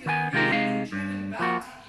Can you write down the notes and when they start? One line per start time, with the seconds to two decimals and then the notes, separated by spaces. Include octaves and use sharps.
0.06 D#3 B3 G#5
0.33 C3 D#3 G#3 F4 G4 A#4
0.52 C3 G#3 D#4 F5
0.92 G2
1.39 F3 A#3 F#4